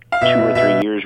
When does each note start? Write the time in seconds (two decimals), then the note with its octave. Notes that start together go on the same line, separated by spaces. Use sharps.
0.12 F5
0.21 B2 E5
0.39 B2
0.55 B2 E5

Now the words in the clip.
two or three years.